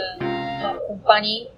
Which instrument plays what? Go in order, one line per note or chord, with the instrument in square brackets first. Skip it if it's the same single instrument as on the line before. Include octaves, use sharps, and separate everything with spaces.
[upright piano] C#2 [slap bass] C3 [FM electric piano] F4 [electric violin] F5 A#5